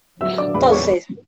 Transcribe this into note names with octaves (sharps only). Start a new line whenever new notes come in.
F#3 E5 E6
D3 D5 D6
E2 B4 B5
C#5 C#6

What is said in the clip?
Entonces,